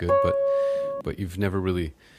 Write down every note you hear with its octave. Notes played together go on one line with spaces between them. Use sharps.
C#5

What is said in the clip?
good, but but you've never really